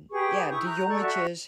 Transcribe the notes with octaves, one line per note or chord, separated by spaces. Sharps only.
G4 G#4 B4 C#6
E4 C#6 D#6 G6
A#5 F#6 G6
A4 D5 C#6
F#4 E5 A5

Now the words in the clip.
ja, de jongetjes